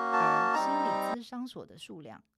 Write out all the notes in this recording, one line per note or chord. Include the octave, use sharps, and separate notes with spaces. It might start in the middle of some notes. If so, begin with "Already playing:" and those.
Already playing: A#3 C#4 F#4
A5
G3 C4 D#4 A#5